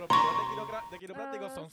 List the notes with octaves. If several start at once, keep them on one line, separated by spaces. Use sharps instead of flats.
A#5 C6 C#6